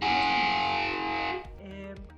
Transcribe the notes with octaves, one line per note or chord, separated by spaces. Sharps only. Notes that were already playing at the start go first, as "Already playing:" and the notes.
F#4 G#4